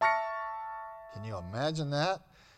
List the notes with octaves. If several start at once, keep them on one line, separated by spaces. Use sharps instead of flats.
E5 A5 C#6 F6 A#6 C#7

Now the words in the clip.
Can you imagine that?